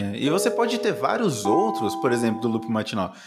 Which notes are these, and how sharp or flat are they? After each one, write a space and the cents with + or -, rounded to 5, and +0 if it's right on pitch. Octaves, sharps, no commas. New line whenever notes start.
G#4 +0 B4 -30 D#5 -40
E4 +0 G5 +0 B5 +25